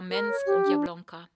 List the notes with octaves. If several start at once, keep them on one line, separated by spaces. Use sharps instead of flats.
A#4
C#5
G4
D4